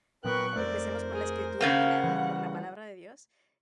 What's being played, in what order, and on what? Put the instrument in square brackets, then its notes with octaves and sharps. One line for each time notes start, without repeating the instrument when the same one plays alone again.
[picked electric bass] A#2 F#3 B3 [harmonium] A#4 B4 G5 [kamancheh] C#6 F#6
[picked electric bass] F2 A3 [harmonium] A#4 C5 [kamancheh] D5
[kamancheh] G#4
[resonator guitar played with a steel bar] C#3 A#3 C4 [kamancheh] F#5
[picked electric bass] E3 G3